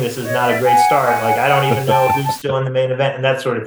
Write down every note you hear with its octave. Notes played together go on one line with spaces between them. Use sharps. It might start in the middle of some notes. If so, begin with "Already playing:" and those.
C#5 D#5
D5 E5
F#5 G#5
F#5 G#5
F#5 G#5
G5 A5
A5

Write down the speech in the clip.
This is not a great start. Like, I don't even know who's still in the main event and that sort of